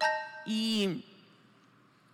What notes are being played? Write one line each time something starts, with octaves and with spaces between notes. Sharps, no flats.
D#5 A5 A#5 G6 A#6